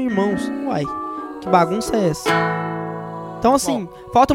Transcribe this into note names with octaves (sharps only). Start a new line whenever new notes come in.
A3 B3 A#6
C#4 D#4 C#5 D5
D#4 D6
D4
F#4 B4 E5 F#5 E6
E4 G4 A4 B4
A2 E3 F#4 A4